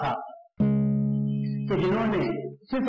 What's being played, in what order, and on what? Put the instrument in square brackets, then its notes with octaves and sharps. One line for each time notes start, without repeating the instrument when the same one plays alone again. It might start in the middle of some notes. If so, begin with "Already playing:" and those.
[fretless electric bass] C#3 G#3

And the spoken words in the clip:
تھا کہ جنہوں نے صرف